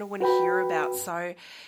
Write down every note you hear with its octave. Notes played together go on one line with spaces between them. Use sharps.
F#4 B4 G5 B5